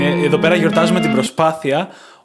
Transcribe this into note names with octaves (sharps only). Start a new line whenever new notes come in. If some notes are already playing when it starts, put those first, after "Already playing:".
Already playing: F3 A#4
G#3
A3 E5
F5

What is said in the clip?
Εδώ πέρα γιορτάζουμε την προσπάθεια,